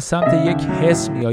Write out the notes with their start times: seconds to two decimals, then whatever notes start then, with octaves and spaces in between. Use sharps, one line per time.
0.22 D#5
0.26 C#3 E5
0.46 D#2
0.69 F#3
0.90 A2